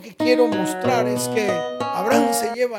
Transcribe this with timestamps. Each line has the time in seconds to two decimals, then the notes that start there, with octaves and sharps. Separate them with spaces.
0.20 D#4
0.52 F#3
0.84 B2
1.16 B3
1.48 D#5
1.80 C#4
2.12 A#3